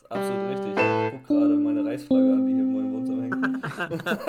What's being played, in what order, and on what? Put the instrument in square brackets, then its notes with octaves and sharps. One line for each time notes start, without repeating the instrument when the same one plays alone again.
[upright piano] G3
A2 A4 B4 E7
[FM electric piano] D4
C4